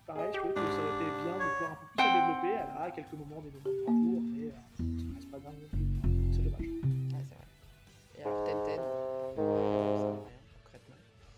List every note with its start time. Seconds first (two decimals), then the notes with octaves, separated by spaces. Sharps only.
0.15 G#4 D#5
0.34 G4
0.56 G#2 D4
1.40 C#5
1.98 C4 F#5 G5
3.66 G4
3.88 A#3
4.79 E2
5.09 C#4
5.73 F#1
6.04 F1
6.59 E4
6.83 C3
8.25 G#2
8.77 C3
9.38 G#2 D#3
9.72 C3